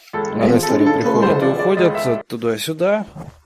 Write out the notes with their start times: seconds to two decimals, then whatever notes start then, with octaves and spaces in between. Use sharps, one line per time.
0.13 C#2 A4
0.32 G#3
0.39 G#4
0.51 F3
0.63 A4
0.69 G#3
0.86 C#3 A4
1.05 C#3 B4
1.23 C#2 C5
1.41 F3 D5
1.59 G#3 D5
1.77 C#2 D#5
1.95 G#3 E5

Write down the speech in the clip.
рестлеры приходят и уходят туда-сюда.